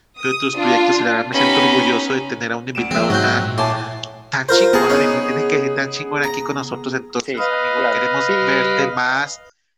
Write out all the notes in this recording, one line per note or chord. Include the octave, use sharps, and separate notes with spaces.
D#6
D4 F4
B3 C#4 D#4 G4 B5
D2 D7 E7
F3 G#3 C4 E5
G#2 F#3 C4 D#5 F#6 G6
A#2
A2 G#5 A5 C6 D6
F4 A#4 C5
B3 G#4 A5 A#5
C#4 D#4
A#5
B4 D#5 F5